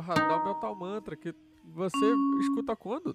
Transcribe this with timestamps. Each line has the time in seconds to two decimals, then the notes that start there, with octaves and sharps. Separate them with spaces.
0.16 D#4
1.94 C#4